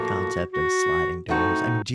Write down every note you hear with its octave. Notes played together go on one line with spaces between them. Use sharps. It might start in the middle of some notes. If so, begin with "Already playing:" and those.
Already playing: A2 F3 A#3 F4 F#4 A4
F#4
A2 A3 C4 D#4 F#4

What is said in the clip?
concept of sliding doors. I mean, do